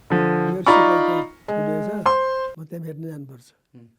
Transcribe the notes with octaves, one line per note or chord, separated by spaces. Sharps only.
D3 F3
D#4 F4 D5 A#5 B5 C#6
G#3
C5 C6